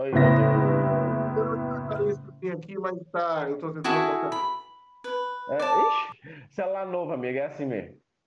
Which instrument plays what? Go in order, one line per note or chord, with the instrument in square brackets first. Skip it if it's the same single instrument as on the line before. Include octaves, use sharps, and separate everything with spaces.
[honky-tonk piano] F#1 A2 B3 E4 A#6
[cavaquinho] E4 F#4 G#4 A4
B5
B4
D5 A5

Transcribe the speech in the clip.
Oi, voltou. Eu não isso aqui, mas tá, eu tô tentando consertar. É, ixi, celular novo, amigo, é assim mesmo.